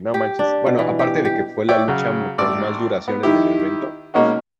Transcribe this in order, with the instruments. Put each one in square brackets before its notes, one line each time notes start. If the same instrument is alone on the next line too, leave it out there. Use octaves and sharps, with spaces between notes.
[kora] G4
D4
B2
E3
G4
G4
[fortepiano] C#5 D5 E5 G5 D6
C#3 F#3
A1 D5 E6
B3
D#3 D#4 E4 G4
B2 G#3 A#3 C#4 D#4 F#4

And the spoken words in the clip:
no manches, bueno, aparte de que fue la lucha con más duración en el evento,